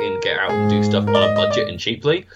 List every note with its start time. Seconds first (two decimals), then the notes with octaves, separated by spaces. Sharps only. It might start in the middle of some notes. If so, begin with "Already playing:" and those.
Already playing: A#4
0.49 G#2 G#4
1.07 A#4
1.15 D5
1.22 D#5
1.36 D#5
1.50 D5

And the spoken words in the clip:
in, get out, and do stuff on a budget and cheaply.